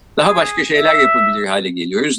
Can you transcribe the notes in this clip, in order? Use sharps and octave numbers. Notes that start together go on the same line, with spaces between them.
G#4
E5